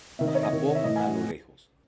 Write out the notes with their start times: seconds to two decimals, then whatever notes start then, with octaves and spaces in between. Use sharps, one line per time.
0.19 C3 D#3 E5
0.27 D#5
0.35 C#5
0.43 D#5
0.51 C3 D#3
0.75 E5
0.84 A2 E3 D#5
0.96 G#5
1.00 F#5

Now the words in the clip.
Japón a lo lejos.